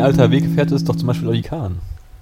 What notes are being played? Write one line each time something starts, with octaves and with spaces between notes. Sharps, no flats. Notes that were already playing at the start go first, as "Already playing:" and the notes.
Already playing: E3 C#4
E3